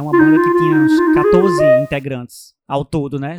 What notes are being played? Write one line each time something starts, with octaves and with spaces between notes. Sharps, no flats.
F4
D#4
F4
F4
D#4
D#4
F4
D#4
F4
G#4
F4
D#5